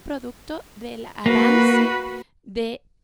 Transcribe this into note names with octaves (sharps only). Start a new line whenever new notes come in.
A#3 F#4 B4